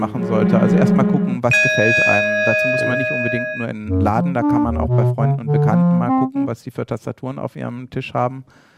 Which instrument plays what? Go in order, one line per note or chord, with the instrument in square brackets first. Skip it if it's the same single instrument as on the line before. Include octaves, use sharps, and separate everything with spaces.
[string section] F3 F#3 G#3
[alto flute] D#5 [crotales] G#6 D#7
[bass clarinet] F#2
F3
D4
D#2
B2
C#3
D3
F3
C4
C#4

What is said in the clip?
machen sollte. Also erstmal gucken, was gefällt einem. Dazu muss Genau. man nicht unbedingt nur in den Laden, da kann man auch bei Freunden und Bekannten mal gucken, was die für Tastaturen auf ihrem Tisch haben.